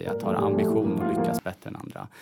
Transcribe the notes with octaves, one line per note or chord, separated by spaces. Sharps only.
A#2 A#4
F3 A3
A#2 G4
F3 A3
A2
F3 A#3
A2 F4
F3 A#3 F4